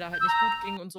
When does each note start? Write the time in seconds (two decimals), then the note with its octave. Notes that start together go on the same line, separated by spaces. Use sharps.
0.13 G6
0.21 E6
0.28 A#5